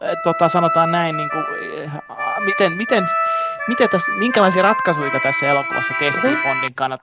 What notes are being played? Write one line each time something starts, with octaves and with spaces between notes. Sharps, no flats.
E5
E5
D5
D5
D5
D5
E5
D5
C5
E4
G4
E4
G4
E4
D4
E4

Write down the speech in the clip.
tota, sanotaan näin, niin kuin, miten, miten, miten tässä, minkälaisia ratkaisuja tässä elokuvassa tehtiin uh-huh. Bondin kannalta.